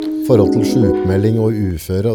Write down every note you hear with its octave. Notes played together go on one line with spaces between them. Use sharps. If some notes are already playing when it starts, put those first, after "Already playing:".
Already playing: D#4 G#4
C#4 F#4
G#3 C#4
G#3 C#4
B3 D#4
F#4 B4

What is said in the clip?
forhold til sjukmelding og uføre.